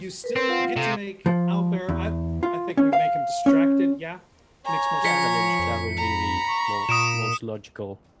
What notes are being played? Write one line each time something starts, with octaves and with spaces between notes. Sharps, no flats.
A#4 B4
C4
F4 F5 F#5
C3 A4 F5
F3
E2
F4
C#4
F5
C#4
C#5 G#5 A#5
F3 B6 C#7
F2
A#5 B5
C#6
A#2 D#6 D7 E7